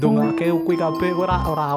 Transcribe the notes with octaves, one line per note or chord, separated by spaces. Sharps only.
A3
E4
C2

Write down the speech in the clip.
dongake kuwi kabeh ora ora